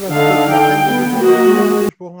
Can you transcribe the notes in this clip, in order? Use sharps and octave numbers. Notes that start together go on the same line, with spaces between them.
D3 D#4 A4 F5
G5
B3
A#3 F#4 D#5
G#3